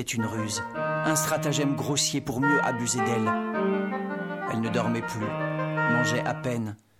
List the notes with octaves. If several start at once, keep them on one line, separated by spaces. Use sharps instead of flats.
A#2 A#4
C5
A#4
D#3 D#4
F3 A#4
A3 G4
F4
G3 D#4
D4
C4
F3 D4
D4
G4
F4
F3 D4
D#4
A#4
D#3 C5
D5
C5
A#4